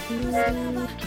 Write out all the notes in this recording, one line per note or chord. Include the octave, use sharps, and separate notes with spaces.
A#3
B3
A#4 C#5 F5
B3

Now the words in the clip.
tu esclava,